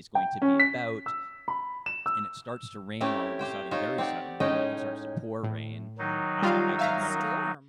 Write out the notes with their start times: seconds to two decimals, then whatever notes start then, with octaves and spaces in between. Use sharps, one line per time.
0.15 G5
0.42 C#4
0.60 B6
1.06 E6
1.48 B5
1.86 E7
2.06 E6
3.01 A3 C4 C#4 E4 G4
3.39 G4 C5 G5
3.71 D#4 F4 C5 C#5
3.98 C4 G4 D5 F#5
4.40 A2 G#3 C#4 D#4 D#5 G5
5.43 A2
5.99 D#3 F#3 D#4
6.42 G3 F4 F5
6.78 E5 F5 A#5